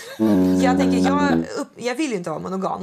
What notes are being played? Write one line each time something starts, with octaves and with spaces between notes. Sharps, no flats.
A2
G#2
F#2
F#2
F#2
E2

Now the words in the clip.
Jag tänker, jag, upp, jag vill inte vara monogam.